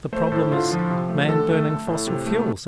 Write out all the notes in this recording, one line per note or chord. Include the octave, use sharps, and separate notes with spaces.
A3 C5
C5
A2 A4
D3 F4
F3
C3
A3
D3 A4
A3
A3
A2
C3
A3